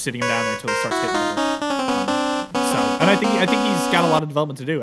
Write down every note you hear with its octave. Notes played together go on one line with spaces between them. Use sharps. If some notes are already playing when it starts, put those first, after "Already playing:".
B4 C#5
A#4 C5
E4 F#4
F#4
D#4 F4
C#4 D#4
D4
C#4
C4
B3 C#4
C4 D4
B3 C#4
C4
B3 C#4
B3 C#4
A#3 C4
B3 C#4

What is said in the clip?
sitting him down there until he starts hitting better. Um, so, and I think I think he's got a lot of development to do.